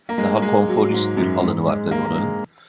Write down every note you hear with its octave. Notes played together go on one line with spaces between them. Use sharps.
A#3
G#3
G#3
F#3
G#2
F#2
G#2
G#3
A#3
A#3
G#3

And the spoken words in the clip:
daha konforist bir alanı var tabii onun.